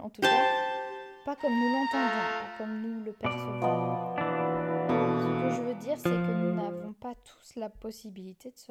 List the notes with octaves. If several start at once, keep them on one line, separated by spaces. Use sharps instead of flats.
G4 C5 A5
A#5
A3 F4
B2 D5
F3 B3 D#5
A#2 E3 F#3 D4 B4
B2 A#3 A4
F3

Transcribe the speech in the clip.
En tout cas, pas comme nous l'entendons, pas comme nous le percevons. Ce que je veux dire, c'est que nous n'avons pas tous la possibilité de se